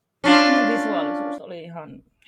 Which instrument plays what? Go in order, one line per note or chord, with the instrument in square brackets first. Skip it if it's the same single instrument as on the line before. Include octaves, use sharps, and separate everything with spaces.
[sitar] C#4 D4 F4